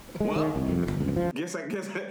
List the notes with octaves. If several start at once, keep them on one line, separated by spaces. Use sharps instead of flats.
G#3
D#3
C2
F2
G1
C#2
F3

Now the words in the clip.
Well, guess I guess